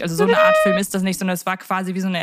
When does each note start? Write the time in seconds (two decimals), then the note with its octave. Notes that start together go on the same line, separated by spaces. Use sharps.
0.18 G#4
0.26 A#4
0.35 D#5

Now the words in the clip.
Also so eine Art Film ist das nicht, sondern es war quasi wie so eine